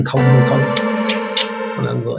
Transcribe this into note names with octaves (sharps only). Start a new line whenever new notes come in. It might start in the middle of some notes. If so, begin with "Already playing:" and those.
G#3 A3 B3 A4 A#4 C5 D5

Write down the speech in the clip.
mhm. Kaugummi kommen und dann so,